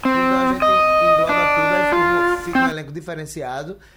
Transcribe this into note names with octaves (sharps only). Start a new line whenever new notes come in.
C4
D#5
D4
F4
C4